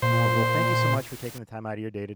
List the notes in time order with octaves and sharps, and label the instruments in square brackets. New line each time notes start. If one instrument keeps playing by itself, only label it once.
[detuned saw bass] A#2 [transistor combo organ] C5